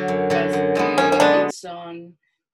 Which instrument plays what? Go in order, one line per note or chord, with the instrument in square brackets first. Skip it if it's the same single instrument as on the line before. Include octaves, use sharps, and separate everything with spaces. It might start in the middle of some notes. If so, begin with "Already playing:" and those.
Already playing: [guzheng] D3 F#3
F#2
D3 F#3
F#2
D3 G#3 B3
[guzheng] F#2 [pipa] C#4
[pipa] C#4
[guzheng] D3 G#3 B3 [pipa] D4